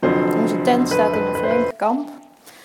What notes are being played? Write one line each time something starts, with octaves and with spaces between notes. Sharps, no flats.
F1 F2 D3 F#3 C5
B4
B4
B4
C5
B4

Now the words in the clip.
Onze tent staat in een vreemd kamp.